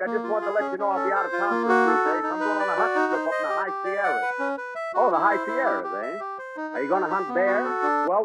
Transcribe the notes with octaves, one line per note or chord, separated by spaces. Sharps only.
A#3
F4
G#4
C#4
C#4
A4
C5
F4
A#3
F#4
A4
D#4
D#4
B4
D5
F#4
D#4
C5
D#5
G4
G4
D5
F#5
B4
C#4
B4
E5
F#4
E4
C5
E4
G4
G4
E5
G4
C5
D#4
B4
D#4
G4
B3
F#4
A4
D4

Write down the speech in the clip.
I just wanted to let you know I'll be out of town for a few days. I'm going on a hunting trip up in the High Sierras. Oh, the High Sierras, eh? Are you going to hunt bear? Well,